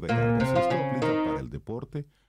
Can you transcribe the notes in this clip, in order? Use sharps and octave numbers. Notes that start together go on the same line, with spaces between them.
A#2 A#3
C3 C4
F3 F4
C#3 C#4
D#3 D#4